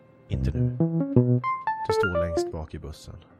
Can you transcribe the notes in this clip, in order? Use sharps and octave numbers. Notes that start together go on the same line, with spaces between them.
C2
B2
E3
C#4
B2
C6
A5
A4
F6
D5
F4